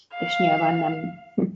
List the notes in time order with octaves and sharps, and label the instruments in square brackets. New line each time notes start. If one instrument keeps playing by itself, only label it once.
[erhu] F5